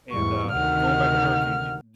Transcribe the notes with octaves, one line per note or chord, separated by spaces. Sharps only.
E2 G#2 G3 C#6
D2 C3 D#3 F#5 F6